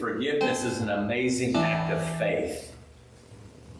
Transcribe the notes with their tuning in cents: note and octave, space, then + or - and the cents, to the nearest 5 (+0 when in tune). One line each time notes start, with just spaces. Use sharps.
A4 -40 C5 -25 G5 +0
E3 -10 D4 +10 A5 -15